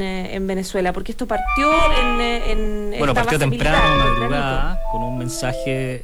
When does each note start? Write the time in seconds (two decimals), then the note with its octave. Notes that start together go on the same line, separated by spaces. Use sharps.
1.33 F#5
1.47 D6
1.72 D#4
1.92 G#4 G#5
3.72 C#5 D6 A6 D#7
4.73 E5
4.84 A5
5.01 D#5
5.17 E4
5.35 E5
5.51 C5
5.73 D#5